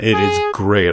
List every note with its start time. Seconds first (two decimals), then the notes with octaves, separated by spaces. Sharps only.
0.14 G#4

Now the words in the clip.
It is great.